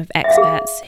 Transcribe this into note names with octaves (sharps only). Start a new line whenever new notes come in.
E5
F5
G#4